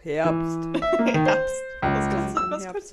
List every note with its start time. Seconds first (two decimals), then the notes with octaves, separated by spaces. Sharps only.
0.25 E3
0.82 E5
0.99 A#3
1.14 D#3
1.26 C5
1.82 C#2
2.37 E6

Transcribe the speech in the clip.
Herbst. Herbst. Oh, Was, gut, kannst du, was Herbst kannst